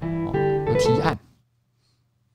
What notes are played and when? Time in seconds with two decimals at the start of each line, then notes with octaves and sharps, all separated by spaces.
0.01 G2 E3 E4
0.33 D3 G3 G4
0.67 G2 A4
0.75 B4
0.84 A3 A4
0.98 D3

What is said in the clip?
哦有提案，